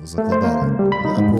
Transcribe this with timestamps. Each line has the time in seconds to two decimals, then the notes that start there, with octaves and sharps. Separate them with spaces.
0.18 A3
0.32 C5
0.44 A#3
0.62 C#2
0.79 G3
0.92 B5
1.05 D#4
1.17 G#2